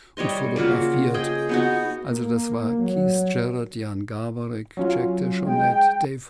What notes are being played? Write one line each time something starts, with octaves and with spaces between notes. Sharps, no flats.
G3 C#5 D#5 C6
C#3 A#3 F4 F#4
G#4 D#5 G5
B3 D#4 F#4
A#3
F#3
F#3 C#4 F4
G#3 G5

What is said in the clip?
und fotografiert. Also das war Keith Jarrett, Jan Garbarek, Jack DeJohnette, Dave mhm.